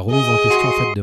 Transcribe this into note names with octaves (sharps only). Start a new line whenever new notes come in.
G#4 D#5
F#4 G#4 C6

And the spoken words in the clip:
remise en question en fait de